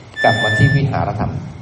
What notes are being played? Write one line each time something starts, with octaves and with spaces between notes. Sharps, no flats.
A6